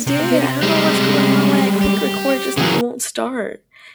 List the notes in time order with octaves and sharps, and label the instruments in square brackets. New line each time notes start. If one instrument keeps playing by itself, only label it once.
[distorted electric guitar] C3 C4
[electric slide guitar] G3 G#3
[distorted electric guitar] G4
[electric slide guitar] C#3 E3 F#3 [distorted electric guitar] G#4 A#4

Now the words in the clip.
I did. video? I don't know what's going on. When I click record, it just it won't start.